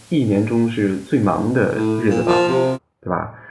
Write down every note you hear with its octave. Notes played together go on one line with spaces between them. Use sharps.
A2
A#2
F3
C3